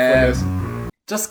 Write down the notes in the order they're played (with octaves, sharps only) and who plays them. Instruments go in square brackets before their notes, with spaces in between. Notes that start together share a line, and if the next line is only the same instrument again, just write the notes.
[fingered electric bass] C2
F#2
A#1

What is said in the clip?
Ham. vergessen. Just